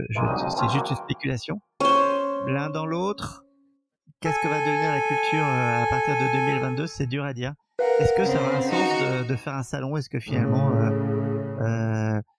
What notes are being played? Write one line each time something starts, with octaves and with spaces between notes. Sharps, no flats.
E3 G#3 A#3
C2 F#2 C#4 D#4 G#4
F2
E3 F3 C4 C#4 F4
A#3 F#4 G#4
G5
C#4 C5
A4 G#5
A#4 B4 F5 F#5
C#3 C4
D#4 F#4
A2 C#3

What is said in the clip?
c'est juste une spéculation. L'un dans l'autre, qu'est-ce que va devenir la culture euh, à partir de 2022 C'est dur à dire. Est-ce que ça aura un sens de, de faire un salon? Est-ce que finalement euh, euh,